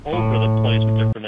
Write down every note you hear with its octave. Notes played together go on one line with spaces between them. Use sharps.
A2